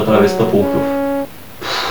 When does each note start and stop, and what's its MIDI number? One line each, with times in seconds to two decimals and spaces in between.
0.11 0.51 54
0.61 1.23 61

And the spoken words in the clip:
prawie 100 punktów.